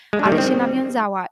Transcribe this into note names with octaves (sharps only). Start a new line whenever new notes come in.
G#3
D4
G3
D#3
C4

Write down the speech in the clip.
ale się nawiązała.